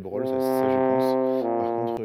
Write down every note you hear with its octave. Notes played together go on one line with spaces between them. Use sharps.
C3
A#2